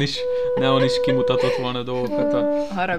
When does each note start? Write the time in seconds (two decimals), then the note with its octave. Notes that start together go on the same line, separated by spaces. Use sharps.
0.18 B4
2.10 D4